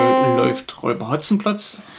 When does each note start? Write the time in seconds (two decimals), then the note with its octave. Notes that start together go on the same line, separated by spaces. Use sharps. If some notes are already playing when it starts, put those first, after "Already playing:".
Already playing: C4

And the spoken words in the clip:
läuft Räuber Hotzenplatz.